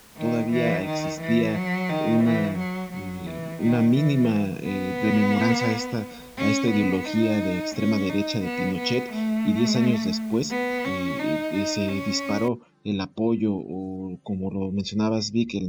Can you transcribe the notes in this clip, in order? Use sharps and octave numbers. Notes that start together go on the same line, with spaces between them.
D#3
E3
D#3
E3
F#3
D#3
E3
F#3
F#3
E3
D#3
E3
B3
C#4
B3
D#4
C#4
D#4
B3
B3
A3
B3
C#4
D#4
D#4
C#4